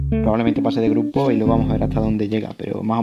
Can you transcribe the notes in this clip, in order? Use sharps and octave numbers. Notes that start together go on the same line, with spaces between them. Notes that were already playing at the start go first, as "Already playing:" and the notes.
Already playing: C#2 C#3
A3
D4
C#4
D4
C#4
F#1 F#2 D3 C4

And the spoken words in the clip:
probablemente pase de grupo y luego vamos a ver hasta dónde llega, pero más o